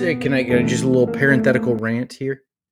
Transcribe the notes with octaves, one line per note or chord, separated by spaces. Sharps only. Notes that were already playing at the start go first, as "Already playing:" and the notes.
Already playing: B2 B3 C4
A#3
E2 C#3 E3 A3
A#3
A3
A#3